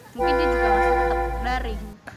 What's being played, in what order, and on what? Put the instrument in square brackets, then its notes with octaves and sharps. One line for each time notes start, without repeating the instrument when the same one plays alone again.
[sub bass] A1 [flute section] F4 B4 G5